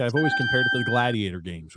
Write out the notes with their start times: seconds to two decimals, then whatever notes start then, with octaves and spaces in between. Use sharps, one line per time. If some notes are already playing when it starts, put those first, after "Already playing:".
0.16 G6
0.24 G5
0.31 G6